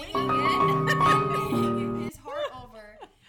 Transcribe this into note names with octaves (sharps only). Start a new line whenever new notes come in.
C3 G3 C#6
D#6
C#6
C3 D#3 G3 C#6
C#6
C#3 G3 D#6
A#2 G3